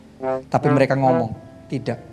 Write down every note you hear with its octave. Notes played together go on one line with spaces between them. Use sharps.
C3
D3
E3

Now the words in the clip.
Tapi mereka ngomong, tidak,